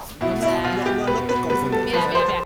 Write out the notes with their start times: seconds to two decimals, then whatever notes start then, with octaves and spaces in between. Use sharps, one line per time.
0.21 B2 E4
0.43 E4
0.64 B2 F4
0.86 G4
1.07 B2 B4
1.29 B4
1.50 G3 B4
1.72 A4
1.93 F3 B4
2.15 C5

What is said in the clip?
no, no, no, no te confundas. Mira, mira, mira.